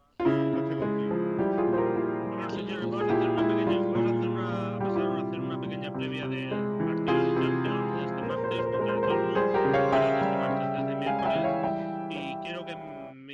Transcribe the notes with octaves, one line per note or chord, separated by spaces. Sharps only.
F4
C#3 E4
C#3
G#3
F3
G3 E4 G4
F4 G#4
A#2
C5
G4 A#4
A#2 E4 G4
G3
G#3
A#2
G#4
A#2 E4 G4
G#3 E4
G3 F4
A#2
A#2
G3
G3 G4
F4
E4 G4
C3
C3
G3
C3
C3
G#3
E3
C3 F4 G#4
C3
G#3
F3
A#2 A#4
C5
A#4
C5
A#2 A#4
C5
A#4
C5
G#3 A#4
C5
A#4
C5
F3 G4 A#4
G3 G#4 C5
G4 A#4
C#3
C#5 F5
C#3 E5 G5
G3
C#3
C#3
G#3 F5 G#5
G#5
E5 G5
E3
C#5 F5
G3 E5 G5